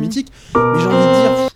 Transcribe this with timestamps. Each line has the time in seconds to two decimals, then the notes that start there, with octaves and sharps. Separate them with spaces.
0.55 B2 A#4 D6
0.90 C4